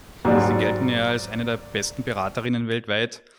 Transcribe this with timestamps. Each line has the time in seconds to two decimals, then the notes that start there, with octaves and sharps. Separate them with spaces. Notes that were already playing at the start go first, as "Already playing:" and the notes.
0.25 G#2 F#3 G3 D5 A#5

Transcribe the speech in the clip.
Sie gelten ja als eine der besten Beraterinnen weltweit,